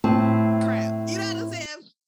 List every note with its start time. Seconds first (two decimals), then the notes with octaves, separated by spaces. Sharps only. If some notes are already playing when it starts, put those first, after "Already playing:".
0.04 A2 C4 E4 A5